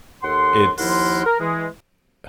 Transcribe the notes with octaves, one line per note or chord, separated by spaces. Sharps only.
D#2 A4 F#5 C6
D#2 F3 E4 A#4 F#5 C6
A#4
E3 G#3